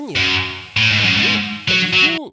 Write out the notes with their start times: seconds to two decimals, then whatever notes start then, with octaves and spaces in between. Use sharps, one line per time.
0.15 F#2
0.77 A2
0.91 G#2
1.04 F#2
1.17 G#2
1.68 F#3
1.93 F#3